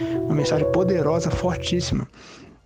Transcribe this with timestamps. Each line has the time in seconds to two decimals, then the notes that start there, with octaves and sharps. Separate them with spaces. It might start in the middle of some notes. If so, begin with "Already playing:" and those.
Already playing: B2 E4
0.10 E4
0.15 F#4
0.24 B2
0.39 B4
0.54 E2
0.62 C#5
0.84 B2
1.15 B2
1.45 E2
1.76 C#3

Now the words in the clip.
Uma mensagem poderosa, fortíssima.